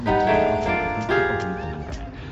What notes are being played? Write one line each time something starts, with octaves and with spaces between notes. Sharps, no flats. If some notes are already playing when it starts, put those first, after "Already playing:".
G3 B3 D#4 B4
G#3 A3 D4 D#4
A#3 D4 F4 D5
F4 G4 G#4 F5